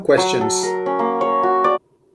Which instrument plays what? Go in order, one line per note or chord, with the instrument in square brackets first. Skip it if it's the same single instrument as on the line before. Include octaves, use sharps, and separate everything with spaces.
[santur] F#3
A4
A#4
C#4
A#3
C#5
F#4
D5